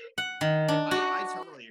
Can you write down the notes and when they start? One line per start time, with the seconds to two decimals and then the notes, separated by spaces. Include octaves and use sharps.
0.18 F#5
0.41 D#3
0.68 D4
0.91 F#4